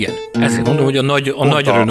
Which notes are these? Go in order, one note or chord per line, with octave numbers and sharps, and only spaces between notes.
A4
A#2
D#3